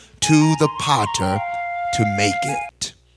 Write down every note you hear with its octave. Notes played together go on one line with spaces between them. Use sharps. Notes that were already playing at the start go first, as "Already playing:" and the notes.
G#5
A#5
C6
C6
C#6
C6
A#5
G5
F5
G#5